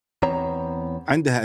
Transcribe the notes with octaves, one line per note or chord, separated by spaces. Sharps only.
E2 B3 C4 C#5 A#5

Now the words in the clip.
عندها